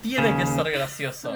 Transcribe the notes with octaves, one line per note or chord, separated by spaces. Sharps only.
D#2 C#3